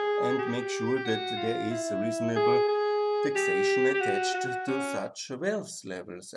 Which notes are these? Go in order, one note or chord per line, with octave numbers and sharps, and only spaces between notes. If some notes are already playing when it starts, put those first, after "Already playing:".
Already playing: G#4
G#4
G4
G4
F#4
F4
E4
G#4
G#4
G4
G4
F#4
F#4
C#4